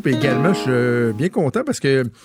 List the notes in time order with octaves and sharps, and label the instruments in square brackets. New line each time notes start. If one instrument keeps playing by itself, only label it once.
[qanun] D#4
A#3
G#3